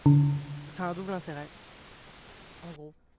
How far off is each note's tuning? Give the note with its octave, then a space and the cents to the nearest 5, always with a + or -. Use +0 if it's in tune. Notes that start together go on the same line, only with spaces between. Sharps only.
D3 -40